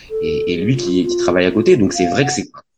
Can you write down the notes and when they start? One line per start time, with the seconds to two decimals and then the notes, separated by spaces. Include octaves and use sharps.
0.10 A4
0.54 G#4
0.72 F4
1.01 F4
1.50 F4
1.94 F5
2.21 F#5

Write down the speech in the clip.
et, et, lui qui, qui travaille à côté. Donc c'est vrai que c'est